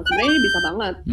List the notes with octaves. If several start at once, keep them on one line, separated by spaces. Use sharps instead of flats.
F#6
G5
G#5
D6
G6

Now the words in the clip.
Sebenarnya bisa banget mm -hmm.